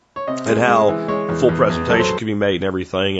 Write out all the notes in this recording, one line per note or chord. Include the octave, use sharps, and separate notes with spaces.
C#5
C3 D#5
G#3
G#3
E3
G#3 C#5
E2
E2
E2
F#3 A4
C5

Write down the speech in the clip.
and how a full presentation can be made and everything.